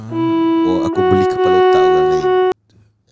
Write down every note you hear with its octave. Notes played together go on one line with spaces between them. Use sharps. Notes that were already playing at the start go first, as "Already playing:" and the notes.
E4
F#4
F#4
F#4